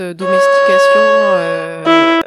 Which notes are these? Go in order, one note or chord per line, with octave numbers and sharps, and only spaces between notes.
C#5
E4